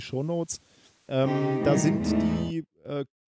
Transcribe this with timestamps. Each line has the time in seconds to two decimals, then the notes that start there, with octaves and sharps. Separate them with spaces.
1.24 C3 D#4 G4
1.63 A2 D#3 E3 F#3 G3
1.99 E2 A2 G#3 A3 D#4